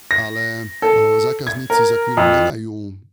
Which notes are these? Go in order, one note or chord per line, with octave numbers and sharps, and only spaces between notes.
A#6
A4
G#6
A#4
F2